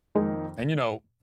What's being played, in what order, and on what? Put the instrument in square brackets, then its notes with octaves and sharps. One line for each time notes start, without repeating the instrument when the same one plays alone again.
[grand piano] F2 D#3 A#3 D#4 [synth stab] G#3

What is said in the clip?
and you know,